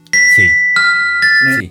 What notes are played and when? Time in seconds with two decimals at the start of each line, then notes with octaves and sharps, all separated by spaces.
0.13 B6
0.76 F6
1.22 A6